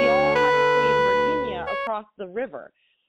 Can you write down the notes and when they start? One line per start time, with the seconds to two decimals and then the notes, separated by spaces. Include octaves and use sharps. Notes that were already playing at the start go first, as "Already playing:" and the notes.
Already playing: D2 C#5
0.22 D3
0.36 B4
0.51 D3
0.79 D2
1.09 D2
1.37 D2
1.67 C#5